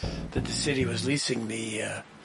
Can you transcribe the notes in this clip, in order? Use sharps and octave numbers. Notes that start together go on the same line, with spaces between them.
D#1 A#1
A1 A#2 F#3 C4
G#2 F3